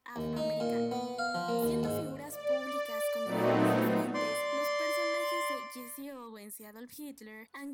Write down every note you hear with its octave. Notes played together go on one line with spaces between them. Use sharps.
D#2
D#4
A#2
B3
F5
F3
A#3
D#2
G#2
D5
A#2 F#3 A3 B3 C4 D#4
D5 C6